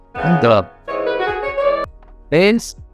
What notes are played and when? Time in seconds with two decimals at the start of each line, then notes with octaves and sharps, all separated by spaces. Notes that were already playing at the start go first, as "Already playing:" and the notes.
0.14 F#2 C#3 E3 B3
0.87 G#2 E3 G#3 C#5
1.07 B4
1.19 F#4
1.25 G#4
1.43 C#5
1.57 C#5
1.61 E3 G#3 D5